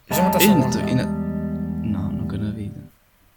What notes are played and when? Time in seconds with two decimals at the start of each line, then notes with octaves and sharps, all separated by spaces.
0.11 E2 G3 G#3 D#5 A5 A#5